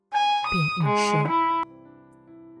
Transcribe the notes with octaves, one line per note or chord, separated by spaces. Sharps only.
G#5
D#6
G#3
E4